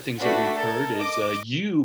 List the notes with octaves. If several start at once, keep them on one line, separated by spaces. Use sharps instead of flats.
A3 D4 F#4 B4 F#5 B6
A4 A#4
D#5 D6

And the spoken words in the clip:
things that we've heard is uh, you